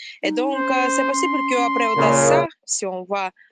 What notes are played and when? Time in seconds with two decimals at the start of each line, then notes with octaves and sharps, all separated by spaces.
0.23 D#4
0.54 C#4 C5
1.12 C6
1.56 C#4
1.96 A#2 C#3 A#4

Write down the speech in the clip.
Et donc, c'est possible qu'après Odessa, si on va